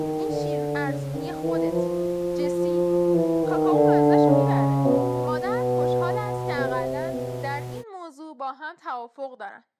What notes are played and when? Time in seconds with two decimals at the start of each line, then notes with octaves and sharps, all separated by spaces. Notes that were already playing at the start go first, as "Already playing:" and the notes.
Already playing: D#3
0.29 D3
0.86 C#3
1.15 D#3
1.43 E3
1.71 F3
3.14 E3
3.43 D#3
3.72 D3
4.29 C#3
4.86 B2
5.42 B2
6.56 C3
7.13 B2